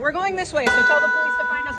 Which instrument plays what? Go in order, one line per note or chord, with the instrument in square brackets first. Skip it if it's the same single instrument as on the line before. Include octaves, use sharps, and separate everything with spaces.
[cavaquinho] B4